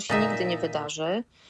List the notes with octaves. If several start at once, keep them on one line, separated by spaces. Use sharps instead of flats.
A#2 D#4 E5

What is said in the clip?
się nigdy nie wydarzy,